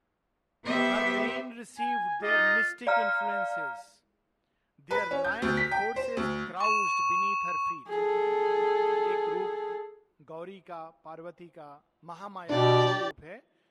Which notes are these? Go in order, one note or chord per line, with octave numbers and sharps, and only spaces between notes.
B3 G4 C5 E5
G#5
D#4 F4 G4 D#5
D5 F5 A#5 F6
B4
C#4
G6
D2
B6
G5
C5
D2
C#6 E7
G#4 A4
B2 D4 G4 D5